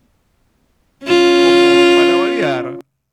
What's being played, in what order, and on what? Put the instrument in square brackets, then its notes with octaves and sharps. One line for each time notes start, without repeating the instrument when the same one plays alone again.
[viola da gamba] C#4 F4